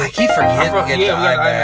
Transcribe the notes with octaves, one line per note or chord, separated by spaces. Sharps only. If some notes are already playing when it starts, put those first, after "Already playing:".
D#5
F5
F2 D#5 G5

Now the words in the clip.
I keep I forgetting feel- to get yeah, the we got IMAX.